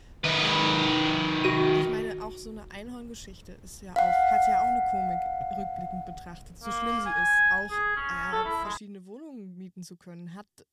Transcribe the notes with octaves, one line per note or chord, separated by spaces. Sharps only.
D#3 B4
F#4 D#7
F5 F#5
A#3
G#5
G#4
C#4
A4
E4
G#3